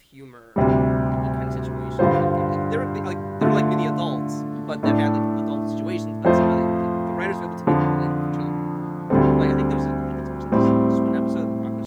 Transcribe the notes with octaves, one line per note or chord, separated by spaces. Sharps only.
D2 C3 G3
G2 D3 G3 F4 C5
D3 A3 F4
A2 A3 D4
F2 F3 A3 F4 C5
F2 D3 F3
D2 D3 G3 C4 A4
A2 G3 C4